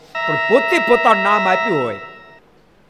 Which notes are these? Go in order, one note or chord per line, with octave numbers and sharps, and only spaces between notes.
E5 A#5